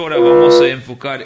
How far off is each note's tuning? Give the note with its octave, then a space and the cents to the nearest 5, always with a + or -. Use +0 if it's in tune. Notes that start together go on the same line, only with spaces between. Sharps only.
F4 +0 B4 -20